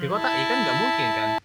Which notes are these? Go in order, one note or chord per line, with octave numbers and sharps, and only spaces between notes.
E4 A5